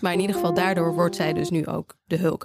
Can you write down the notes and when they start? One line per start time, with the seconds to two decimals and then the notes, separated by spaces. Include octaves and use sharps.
0.14 G3
0.35 F4
0.56 G3
0.77 F4
0.99 G3
1.20 F4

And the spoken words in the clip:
Maar in ieder geval, daardoor wordt zij dus nu ook de Hulk.